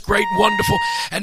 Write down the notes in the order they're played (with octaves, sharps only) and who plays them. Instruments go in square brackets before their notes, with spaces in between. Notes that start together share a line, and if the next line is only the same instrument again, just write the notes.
[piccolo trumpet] A#5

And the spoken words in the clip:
great, wonderful. And